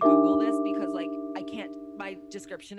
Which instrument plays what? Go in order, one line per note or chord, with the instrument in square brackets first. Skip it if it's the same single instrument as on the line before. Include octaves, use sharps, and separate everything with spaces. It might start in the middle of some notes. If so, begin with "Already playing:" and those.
[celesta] D4 D#4 G4 A#4 E5 D6